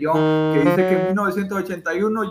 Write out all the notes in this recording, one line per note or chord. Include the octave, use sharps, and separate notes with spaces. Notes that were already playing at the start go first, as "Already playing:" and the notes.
D#3
F3
F#3